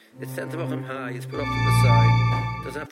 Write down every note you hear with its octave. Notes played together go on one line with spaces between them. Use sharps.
C3
A#1 C3 A5 D6 C#7